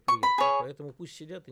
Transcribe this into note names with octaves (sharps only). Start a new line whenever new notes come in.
C#6
B5
G#4 C#5